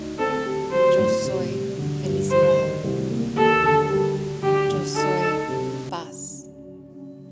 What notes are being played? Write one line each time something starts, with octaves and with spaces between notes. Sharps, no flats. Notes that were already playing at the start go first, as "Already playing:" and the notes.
Already playing: D#4
C4 A4
G4
F#3 C5
A2
C3
G3
D3
G2
D#3 C5
D#3
C2
A#3
D#2 A4
D3
G3
G3
D3 G4
D3
D#4 A4
D#4
C3